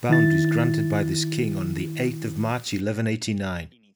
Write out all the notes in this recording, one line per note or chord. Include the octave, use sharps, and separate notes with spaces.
D#3 E4 A6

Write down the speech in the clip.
boundaries granted by this king on the 8th of March 1189,